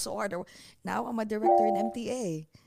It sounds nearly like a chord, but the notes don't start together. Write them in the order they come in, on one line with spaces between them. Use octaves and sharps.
F4 G5 D5 F5